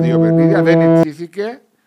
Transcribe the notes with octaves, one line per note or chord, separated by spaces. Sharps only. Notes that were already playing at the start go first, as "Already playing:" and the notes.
Already playing: E3
E3